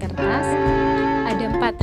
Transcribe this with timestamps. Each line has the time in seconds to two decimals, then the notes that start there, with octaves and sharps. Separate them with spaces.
0.17 C#3 C#4 F4 G4 A4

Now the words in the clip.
kertas? Ada empat